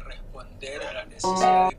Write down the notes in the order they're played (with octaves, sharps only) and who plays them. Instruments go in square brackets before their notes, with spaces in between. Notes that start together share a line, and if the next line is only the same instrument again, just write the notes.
[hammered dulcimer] F#3
[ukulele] D#5 F#5